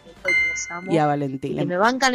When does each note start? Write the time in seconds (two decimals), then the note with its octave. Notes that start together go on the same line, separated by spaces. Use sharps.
0.25 F#6 C7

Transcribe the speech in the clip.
mi hijo y que los amo. Y a Y Valentín. que me bancan